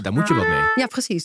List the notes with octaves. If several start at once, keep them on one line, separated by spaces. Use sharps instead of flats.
G#3
E4
A4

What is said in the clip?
Daar moet je wat mee. Ja, precies.